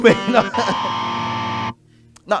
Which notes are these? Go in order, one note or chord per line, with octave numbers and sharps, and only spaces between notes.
G3
G2 A#2